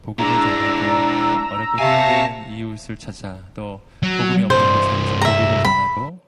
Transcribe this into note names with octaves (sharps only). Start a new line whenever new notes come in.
G#3 D4 E4 A#5 E6
C3 E5 F5 G#5 A5 C#6 A#6
F#3
C2 G2 C5
E5 A#5
B5